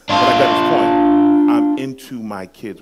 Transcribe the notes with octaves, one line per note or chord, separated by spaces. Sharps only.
D4 F4